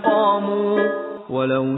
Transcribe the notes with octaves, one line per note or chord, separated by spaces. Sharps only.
C#4 F4 A4 D5
C#4 F4 A4 D5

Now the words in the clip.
قاموا ولو